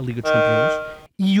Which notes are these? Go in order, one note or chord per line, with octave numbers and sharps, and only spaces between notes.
D#3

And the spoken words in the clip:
Liga dos Campeões e